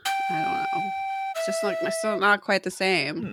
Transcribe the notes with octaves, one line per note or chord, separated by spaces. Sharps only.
G5
E5